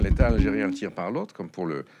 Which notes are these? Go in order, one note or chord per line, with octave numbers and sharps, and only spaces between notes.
G3
D#4
B3
D#4
C#4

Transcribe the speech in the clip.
l'État algérien le tire par l'autre, comme pour le,